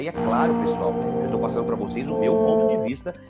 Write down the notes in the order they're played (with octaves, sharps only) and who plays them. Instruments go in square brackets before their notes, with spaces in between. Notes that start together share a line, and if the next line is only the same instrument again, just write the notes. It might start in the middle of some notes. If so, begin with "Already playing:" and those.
[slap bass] A#1 D#2 [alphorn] A#3 [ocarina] A#4
[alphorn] C3
[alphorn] A3 [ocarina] C5